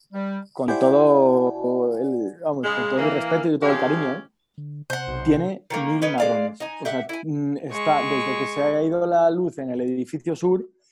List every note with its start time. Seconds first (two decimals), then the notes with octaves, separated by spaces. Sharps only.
0.12 G3
0.68 E4 G4 C5 D5 F#5 G#5
2.64 C#3 G#3
2.97 E3 A#3
3.62 C#3 E3 F3 G#3 C#4 G4
4.58 D3
4.90 C3 C5 F#5
5.07 B1
5.70 D#3 G#3 A#3
6.02 C#4 D#4 B4
6.18 G#3 D5 F5
6.60 D#4 G#5
6.85 G4 E5 F#5
7.09 E4 G#5
7.71 G#3 C#6